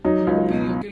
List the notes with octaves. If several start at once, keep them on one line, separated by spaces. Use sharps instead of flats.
F#3 D#4
C#2
B2